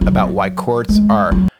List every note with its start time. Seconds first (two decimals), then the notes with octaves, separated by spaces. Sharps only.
0.01 F#3
0.89 G#3
1.32 F#3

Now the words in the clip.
Mm-hmm. about why courts are